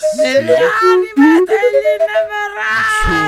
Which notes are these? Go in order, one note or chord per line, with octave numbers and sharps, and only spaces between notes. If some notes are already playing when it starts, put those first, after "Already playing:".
D#5
D#5
C#5
B4
B4
F#4
C#4
D#4
E4
F#4
A4
B4
C#5
D#5
E5
E5